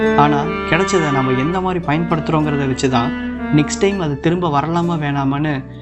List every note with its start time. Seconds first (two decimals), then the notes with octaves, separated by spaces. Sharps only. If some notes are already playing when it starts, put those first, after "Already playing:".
Already playing: A3
0.43 G3
1.90 A#3
2.40 B3
2.90 B3
3.39 A#3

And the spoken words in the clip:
ஆனால் கிடைச்சதை நம்ம எந்த மாதிரி பயன்படுத்துகிறோங்கிறத வச்சு தான் நெக்ஸ்ட் டைம் அது திரும்ப வரலாமா வேணாமான்னு